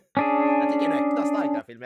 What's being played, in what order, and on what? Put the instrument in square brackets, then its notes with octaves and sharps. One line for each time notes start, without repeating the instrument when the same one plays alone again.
[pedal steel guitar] C#4 D4 G#4